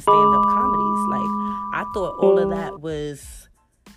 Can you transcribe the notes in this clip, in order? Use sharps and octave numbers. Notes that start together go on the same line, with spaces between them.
G#3 B5 D6
G3